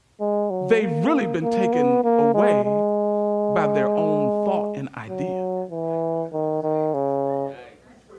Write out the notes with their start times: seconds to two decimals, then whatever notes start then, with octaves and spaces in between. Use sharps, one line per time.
0.21 G#3
0.50 F#3
0.81 A#3
1.42 A#3
1.73 B3
2.04 A#3
2.34 G#3
2.65 G#3
5.09 F#3
5.71 E3
6.32 D#3
6.63 D#3
6.94 C#3